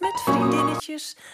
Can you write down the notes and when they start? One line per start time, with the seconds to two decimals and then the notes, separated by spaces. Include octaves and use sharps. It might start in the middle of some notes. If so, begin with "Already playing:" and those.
0.03 A#5
0.15 B5
0.27 A#2 F#3 A#3 C#4 C#6
0.42 D#6
0.58 C#6